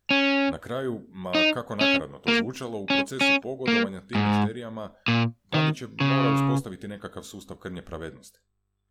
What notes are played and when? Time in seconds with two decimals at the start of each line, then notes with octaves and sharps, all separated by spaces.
0.11 C#4
1.35 D#4
1.81 C#4
2.28 A#3
2.90 C#4
3.21 C#4
3.68 A#3
4.15 G#2
5.08 A#2
5.54 D#3
6.00 C#3